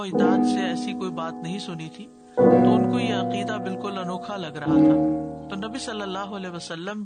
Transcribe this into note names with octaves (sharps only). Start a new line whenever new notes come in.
D#3 G#3 B3
A#2 F#3 B3 F#4 B4
D#2 D#3 A#3 C#4